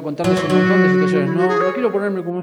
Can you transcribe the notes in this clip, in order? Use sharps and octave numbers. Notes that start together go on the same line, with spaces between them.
F#3 F#4
E3
F#3 F#4
E4
F#4
G#4
C#5